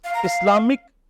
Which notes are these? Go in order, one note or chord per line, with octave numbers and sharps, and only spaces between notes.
F5
A#5
F5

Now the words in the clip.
اسلامک